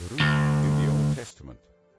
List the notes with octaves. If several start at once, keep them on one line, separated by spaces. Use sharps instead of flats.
D2